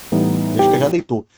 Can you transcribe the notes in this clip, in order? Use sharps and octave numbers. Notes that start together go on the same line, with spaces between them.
A2 E3 G3 B3 D#4
G4 G5